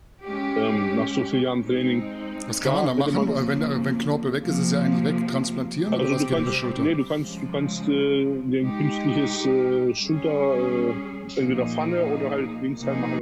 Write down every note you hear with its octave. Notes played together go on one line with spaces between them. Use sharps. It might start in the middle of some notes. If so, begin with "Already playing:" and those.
G#3 C#4 G4
G#3 C4 D#4
C#3 F3 A#3
C3 F3 A#3
C3 G3 C4 G4
C#3 F3 G#3
G#3 D#4 G4
G3 C#4 G#4
A#2 F3 A#3 D#4 G#4
C3 F3 A#3 D#4 G#4